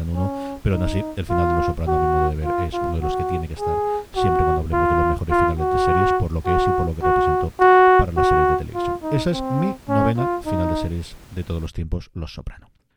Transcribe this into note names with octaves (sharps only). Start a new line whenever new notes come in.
C#4
D#4
F4
F#4
F4
F4
F#4
G#4
F#4
F4
F4
F#4
F#4
F#4
F#4
F#4
F4
D#4
C4
C#4
F4
D#4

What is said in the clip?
en uno, pero aún así, el final de Los Soprano, a mi modo de ver, es uno de los que tiene que estar siempre cuando hablemos de los mejores finales de series, por lo que es y por lo que representó para las series de televisión. Esa es mi novena final de series de todos los tiempos, Los Soprano.